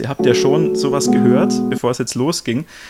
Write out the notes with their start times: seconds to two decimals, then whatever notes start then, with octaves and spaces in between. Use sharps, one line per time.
0.19 F#3 A3 C#4 F#4
1.04 B2 G#3 B3